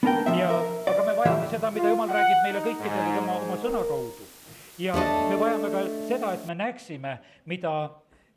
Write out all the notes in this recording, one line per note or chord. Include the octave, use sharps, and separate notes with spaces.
B3 D4 A#4 G5
F3 F4 E5
A#4 E5
D5
A2 E3 G3 A3 F4 E5
F4
F#5
D#4
G#2
G#2
A#4
A3 D4 A4 D#5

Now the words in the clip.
ja, aga me vajame seda, mida jumal räägib meile kõikidele tema oma sõna kaudu. ja me vajame ka seda, et me näeksime, mida